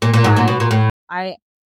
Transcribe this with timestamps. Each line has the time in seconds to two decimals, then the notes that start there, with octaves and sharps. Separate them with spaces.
0.02 A#2
0.14 A#2
0.24 G#2
0.37 A#2
0.48 B2
0.60 A#2
0.71 A2